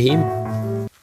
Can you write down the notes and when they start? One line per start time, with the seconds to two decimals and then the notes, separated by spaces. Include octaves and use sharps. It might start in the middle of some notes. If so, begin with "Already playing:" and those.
0.09 A2 F#4
0.27 A2
0.45 A2
0.62 G3